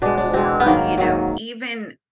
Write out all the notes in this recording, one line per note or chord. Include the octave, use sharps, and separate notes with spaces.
B2 G#3 D4
D4
B2 G#3 C4
B3
G#2 D#3 F#3 A#3
G#2 D#3 F#3